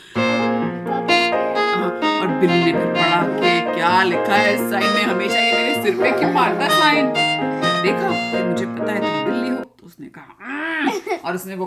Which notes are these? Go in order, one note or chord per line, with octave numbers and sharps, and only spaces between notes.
A#2 C5
A#3 G#4
F3
A#3 G#4
A#3 F4
G#4 C5 D#5
A#3 G#4
F4 C5
G#3 D#4
C4 G#4
C3 F4
F3 A#3 D#4 C5
D#3 F4
G#3 C4 D#4
A#3 F4
D#4 C5 D#5
A#2
A#3 D#4 G#4 C5
A#2 C5
A#3 F4
A#3 D#5
F4 C5
A#3 F5
F4 A#4 D#5
A#2
A#3 F4 C5 D#5
F3
G#3 F4
D#3 D#5
A#3 G#4 D#5
D#3 F5
C4 G#4
F3 D#5
A#3 G#4 C5
A#2 F5
A#3 F4 C5 D#5
A#2
G#3 D#4 A#4
G#3 D#4
C4 F4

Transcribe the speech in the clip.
और बिल्ली वापस गया। हाँ और बिल्ली ने फिर पढ़ा के क्या लिखा है इस साइन में। हमेशा ये मेरे सिर पे क्यों मारता साइन जब देखा कि मुझे पता है तुम बिल्ली हो तो उसने कहा और उसने वो